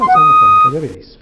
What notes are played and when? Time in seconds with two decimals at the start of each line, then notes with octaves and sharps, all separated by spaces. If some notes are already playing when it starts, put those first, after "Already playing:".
0.02 C6
0.08 F#5
0.15 D#6